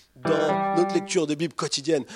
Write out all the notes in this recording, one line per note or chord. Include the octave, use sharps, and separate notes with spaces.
E3 G3
G3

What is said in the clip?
dans notre lecture de Bible quotidienne.